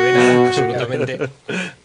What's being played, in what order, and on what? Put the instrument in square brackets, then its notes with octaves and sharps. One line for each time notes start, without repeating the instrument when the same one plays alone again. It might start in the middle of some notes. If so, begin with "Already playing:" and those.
Already playing: [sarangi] F#4
[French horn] B2